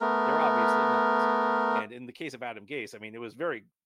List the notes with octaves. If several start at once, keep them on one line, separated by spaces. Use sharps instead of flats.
A3 B3 A#4